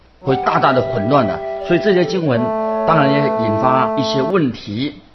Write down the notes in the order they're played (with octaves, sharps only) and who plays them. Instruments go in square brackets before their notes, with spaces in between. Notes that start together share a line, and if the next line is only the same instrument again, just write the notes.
[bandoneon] F#3
[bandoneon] G3 [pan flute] F#5
[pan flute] E5
D5
E5
A4
B4
C#5
[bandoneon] A3 [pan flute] D5
[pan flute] C#5
C#5
B4
E4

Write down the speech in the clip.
会大大的混乱的。所以这些经文。当然也引发一些问题，